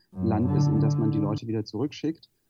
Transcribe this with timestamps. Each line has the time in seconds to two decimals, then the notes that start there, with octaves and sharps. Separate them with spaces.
0.14 F#2
0.46 D3
0.77 D3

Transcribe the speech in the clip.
Land ist, in das man die Leute wieder zurückschickt.